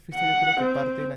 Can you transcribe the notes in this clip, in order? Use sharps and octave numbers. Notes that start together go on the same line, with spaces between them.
F#5
C4